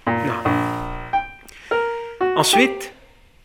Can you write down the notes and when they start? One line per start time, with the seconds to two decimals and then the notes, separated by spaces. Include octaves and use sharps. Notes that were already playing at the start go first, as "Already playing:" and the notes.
0.07 A#2
0.45 A#1
1.13 G5
1.71 A#4
2.21 F#4
2.53 G4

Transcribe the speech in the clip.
Non. Ensuite,